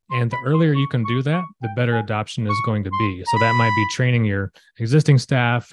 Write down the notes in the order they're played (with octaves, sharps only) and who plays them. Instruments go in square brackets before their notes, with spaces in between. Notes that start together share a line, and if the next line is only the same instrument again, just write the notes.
[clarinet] C6
B5
C6
C#6
C#6
C#6
G5
G#5
C#6
C6
A#5
B5